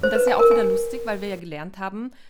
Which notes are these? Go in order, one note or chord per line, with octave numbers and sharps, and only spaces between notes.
C5
B4
G#5
A#4
G#5